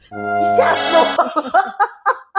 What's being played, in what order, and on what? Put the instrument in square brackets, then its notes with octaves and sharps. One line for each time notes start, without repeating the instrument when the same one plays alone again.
[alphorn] G#2 [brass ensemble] F5
[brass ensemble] G#3 A#3 C#4 [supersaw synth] E5 F#5 G#6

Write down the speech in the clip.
：“你吓死我了。